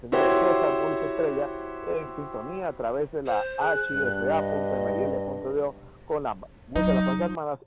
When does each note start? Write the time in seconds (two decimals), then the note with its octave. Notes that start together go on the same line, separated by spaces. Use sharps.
0.12 E4 F#4 G4 C5 C#5
3.26 C5
3.60 G#4 F#6
3.92 G2
4.31 D#5
6.76 F#3 D#4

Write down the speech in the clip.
señor César Mulis Estrella en sintonía a través de la hifa.mil.do con la voz de las Fuerzas Armadas